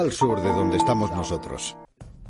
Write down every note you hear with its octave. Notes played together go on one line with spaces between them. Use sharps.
A#5
D4 A5
A#3
A5
E3
E3
A5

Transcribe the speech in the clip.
al sur de donde estamos nosotros.